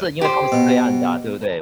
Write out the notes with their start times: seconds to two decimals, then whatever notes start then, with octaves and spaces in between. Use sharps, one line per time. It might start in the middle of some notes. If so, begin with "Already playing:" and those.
0.21 G4 C5
0.52 B2